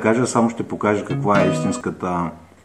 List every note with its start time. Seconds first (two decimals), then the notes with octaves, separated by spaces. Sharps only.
1.10 C#3
1.35 D#3 B3 D#5